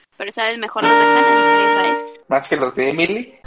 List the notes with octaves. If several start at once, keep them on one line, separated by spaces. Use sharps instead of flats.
D4 A#4